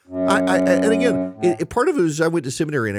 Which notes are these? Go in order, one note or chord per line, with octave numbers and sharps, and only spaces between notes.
F#2
A2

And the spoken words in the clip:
I, I and again, it, it, part of it is I went to seminary and